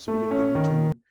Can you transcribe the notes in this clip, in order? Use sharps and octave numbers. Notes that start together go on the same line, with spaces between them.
A3
C#4
D#3